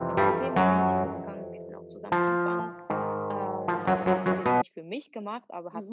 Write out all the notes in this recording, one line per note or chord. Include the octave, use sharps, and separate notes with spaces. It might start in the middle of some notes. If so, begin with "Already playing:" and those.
Already playing: F2 C3 E3
G2 G3
F#2 F#3
F3
G#2 D#3
F3
F#2 F#3
F#2 F#3
F#2 F#3
B2 B3